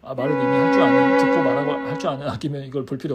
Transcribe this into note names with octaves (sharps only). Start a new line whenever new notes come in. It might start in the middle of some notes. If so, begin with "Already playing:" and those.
C#4 B4